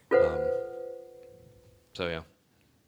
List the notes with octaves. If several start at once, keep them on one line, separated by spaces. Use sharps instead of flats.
F4 A4 B4 C5 F#5